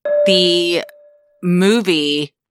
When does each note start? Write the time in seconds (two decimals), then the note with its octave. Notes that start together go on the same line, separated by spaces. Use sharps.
0.05 D5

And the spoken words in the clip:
the movie,